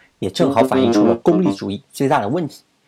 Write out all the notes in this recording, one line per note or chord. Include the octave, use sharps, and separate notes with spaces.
C3
C#3
C3
C3
A#2
G#2
A#2
G#2
G2